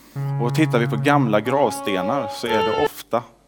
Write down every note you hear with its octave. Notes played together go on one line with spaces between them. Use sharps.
C#3
C#4
A4 F6